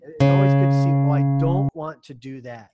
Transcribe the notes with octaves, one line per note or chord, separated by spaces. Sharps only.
C#3